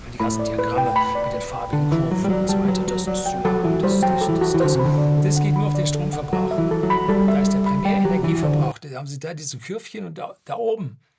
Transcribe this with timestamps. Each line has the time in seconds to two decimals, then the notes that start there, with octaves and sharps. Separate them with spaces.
0.20 A2 B5
0.39 D5
0.59 B4
0.78 G5
0.96 B5
1.15 D5
1.34 B4
1.53 G5
1.73 D3 A5
1.92 E3 B4
2.11 F#3 F#4
2.24 G3
2.30 F#3 D5
2.49 G3 A5
2.65 G3
2.68 F#3 B4
2.88 F#3 F#4
3.07 F#3 D5
3.26 G5
3.45 F#3 A4
3.64 E3 F#4
3.83 G3 C5
4.03 F#3 G5
4.21 A4
4.29 E3
4.41 F#4
4.54 E3
4.60 D3 C5
4.75 C3 B5
4.85 D3
4.98 D5
5.18 A4
5.36 F#5
5.56 B5
5.75 D5
5.94 A4
6.13 F#5
6.33 F#3 A4
6.51 E5
6.58 E3
6.71 A4
6.83 F#3
6.90 B5
7.08 G3 A4
7.28 E5
7.48 A4
7.66 B5
7.85 G3 G5
8.05 F#3 G4
8.23 E3 E4
8.43 D3 C5